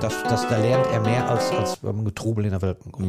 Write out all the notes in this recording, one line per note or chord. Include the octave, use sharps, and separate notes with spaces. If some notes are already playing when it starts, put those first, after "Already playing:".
Already playing: A3 A4
D#4 F#4
B3
F#4 B4 E5
C3
F#3 A3 C4
E3
G3 B3
G3
C4 D#4
F#3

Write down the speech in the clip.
Das, das, da lernt er mehr als, als beim Getrubel in der Welpengruppe.